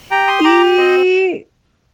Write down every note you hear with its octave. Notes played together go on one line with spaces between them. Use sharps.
G4 G5 A#5
C6 D#6
G4 A#5 D6
C4 C5 D#5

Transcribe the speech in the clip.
Y